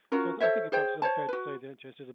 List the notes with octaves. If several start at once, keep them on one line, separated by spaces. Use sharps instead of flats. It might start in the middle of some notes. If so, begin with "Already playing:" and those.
C#4 F4 F#4 A#4
A4 C5 C#5 E5
G#4 C5 C#5 G5
C5 C#5 A5
F#4 B4